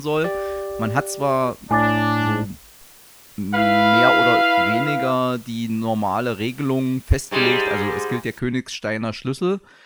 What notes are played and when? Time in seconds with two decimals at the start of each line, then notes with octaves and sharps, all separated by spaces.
0.24 G4 D5
1.71 A2 D4 G#5 D6 A6
3.55 E4 B4 F5
7.31 G#2 G3 G#3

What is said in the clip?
soll. Man hat zwar so mehr oder weniger die normale Regelung festgelegt. Also es gilt der Königsteiner Schlüssel.